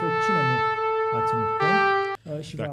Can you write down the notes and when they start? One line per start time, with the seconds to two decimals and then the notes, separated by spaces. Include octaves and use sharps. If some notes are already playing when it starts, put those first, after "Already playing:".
Already playing: A4
0.76 A4
1.60 G4